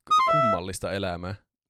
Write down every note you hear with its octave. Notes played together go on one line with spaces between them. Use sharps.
D#6
C6
E5